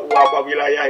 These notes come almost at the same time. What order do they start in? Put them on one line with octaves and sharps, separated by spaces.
F5 G#5 A#5 C#6